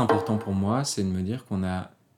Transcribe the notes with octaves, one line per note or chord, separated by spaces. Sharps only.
D#3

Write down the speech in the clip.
important pour moi, c'est de me dire qu'on a,